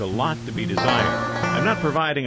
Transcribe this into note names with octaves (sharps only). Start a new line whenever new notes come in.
A#2
F3
C4
C#4
A#2 D4
C#4
F3 D4